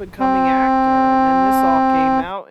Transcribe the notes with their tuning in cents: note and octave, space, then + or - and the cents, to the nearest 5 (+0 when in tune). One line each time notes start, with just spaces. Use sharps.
C4 +10